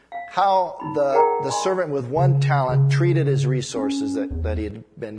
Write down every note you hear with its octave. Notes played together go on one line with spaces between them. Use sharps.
F5
D#4 B5
G#4 A#4 D5 F#5 G5 A#5
D5 D#5 G#5 B5 C6
C#3
C#3
C#4
E2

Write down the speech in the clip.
how the, the servant with one talent treated his resources that, that he had been